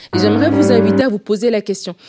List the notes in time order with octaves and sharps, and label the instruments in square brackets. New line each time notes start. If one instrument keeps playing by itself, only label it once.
[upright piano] G#2 [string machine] A#3 C#4
[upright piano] G3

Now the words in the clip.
Et j'aimerais vous inviter à vous poser la question.